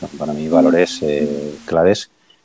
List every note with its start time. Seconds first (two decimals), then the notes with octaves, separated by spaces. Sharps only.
0.51 C4
1.19 A#3